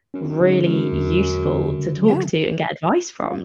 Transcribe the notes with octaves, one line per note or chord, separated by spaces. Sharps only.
F#2 C#4
E2
F#2
G#2 D3
F#2 G#3
E2
C#4
D3
C#3
F#3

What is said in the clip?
really useful to talk Yeah. to and get advice from.